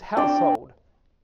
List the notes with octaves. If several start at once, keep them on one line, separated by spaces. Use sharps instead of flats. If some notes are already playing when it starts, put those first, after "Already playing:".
D4 D5 G5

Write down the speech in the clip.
household,